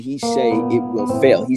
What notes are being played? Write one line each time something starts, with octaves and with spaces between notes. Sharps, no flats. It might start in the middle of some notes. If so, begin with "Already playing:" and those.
A#3
A#2 B3
B3
A2 E3 C4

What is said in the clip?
he say it will fail, he